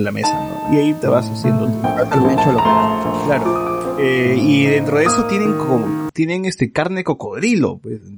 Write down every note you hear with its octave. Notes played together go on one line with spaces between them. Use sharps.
D#4 A5
D#4
A2
A3
A#1 G5
A5
A#1
A5
A#5
A3 C6
A#1
F3 D6
D#6
D6
C4
A2
D#4
A#3 D#6
D#3
D#3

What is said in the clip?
la mesa, ¿no? Y ahí te vas haciendo tú. Claro. Eh, y dentro de eso tienen como, tienen este carne cocodrilo, pues,